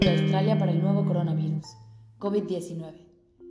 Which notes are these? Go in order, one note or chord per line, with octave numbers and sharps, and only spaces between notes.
D#3 G3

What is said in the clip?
de Australia para el nuevo coronavirus, COVID-19.